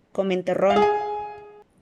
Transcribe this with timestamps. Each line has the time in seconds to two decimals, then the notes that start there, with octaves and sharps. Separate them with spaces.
0.70 F5
0.76 G#4
0.82 G#5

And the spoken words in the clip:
comentó Ron.